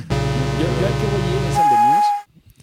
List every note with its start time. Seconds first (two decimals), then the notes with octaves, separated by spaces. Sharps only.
0.10 B1 A#2 C#3
1.55 G#5